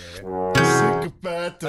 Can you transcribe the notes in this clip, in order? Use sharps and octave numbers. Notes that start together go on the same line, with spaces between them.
F#2
C3 E3 C#4 G#4 G6